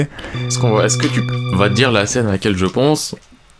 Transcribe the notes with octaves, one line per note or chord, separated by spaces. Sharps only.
B2 D6